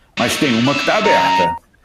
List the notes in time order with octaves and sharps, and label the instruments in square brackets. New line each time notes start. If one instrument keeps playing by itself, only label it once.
[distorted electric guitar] F#3 A3
D4 E5
[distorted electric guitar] F#2 [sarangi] A#5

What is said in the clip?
mas tem uma que está aberta.